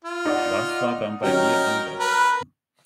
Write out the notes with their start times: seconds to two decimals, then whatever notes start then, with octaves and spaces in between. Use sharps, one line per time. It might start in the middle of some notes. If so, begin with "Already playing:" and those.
0.05 F4
0.25 D#4 D5 F#5
1.23 F#3 G3 C#4 D#4 A#4 G5
2.00 A#4 B4